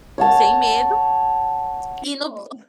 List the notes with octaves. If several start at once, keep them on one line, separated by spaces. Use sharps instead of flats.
C#5 F#5 A5